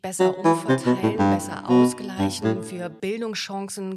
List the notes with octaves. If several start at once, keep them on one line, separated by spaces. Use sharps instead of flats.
F#3
E3
C3
B2
A2
G2
B2
G2
A2